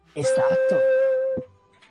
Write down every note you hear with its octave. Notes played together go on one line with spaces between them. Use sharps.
C5